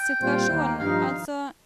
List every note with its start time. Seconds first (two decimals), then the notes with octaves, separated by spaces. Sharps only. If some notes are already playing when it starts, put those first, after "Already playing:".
Already playing: G5
0.21 A#2 G3 C4 F4
0.50 D#2 D#3 A#3
0.80 G2 F3 D#4 F5